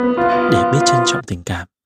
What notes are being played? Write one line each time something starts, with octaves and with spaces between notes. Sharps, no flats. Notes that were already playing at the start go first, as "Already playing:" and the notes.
Already playing: B3
F4
F4
F4